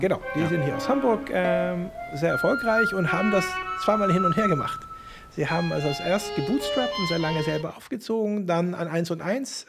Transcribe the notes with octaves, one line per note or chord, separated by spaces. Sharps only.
C5 C#5 G5
C#4 D#4
E5
F5
F6
F#4
E6
G#5
F5
G#4
D5
C6
A#4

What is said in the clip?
Genau, die ja. sind hier aus Hamburg ähm, sehr erfolgreich und haben das zweimal hin und her gemacht. Sie haben also erst gebootstrapped und sehr lange selber aufgezogen, dann an 1 und 1